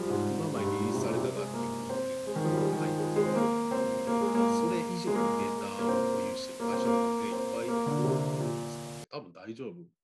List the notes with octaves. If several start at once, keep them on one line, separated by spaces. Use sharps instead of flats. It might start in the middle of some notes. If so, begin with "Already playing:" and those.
Already playing: F3 G3 G#3
G#2
G2
G#2
A#2
C3
A#2
C3
G#3
A#3
C4
G#3
D#3
F3
G3
G#3
D#3
F3
G#3
G#3
C4
A#3
C4
A#3
G#3
A#3
G#3
A#3
A#3
C4
A#3
C4
A#3
C4
A#3
D3
C3
A#2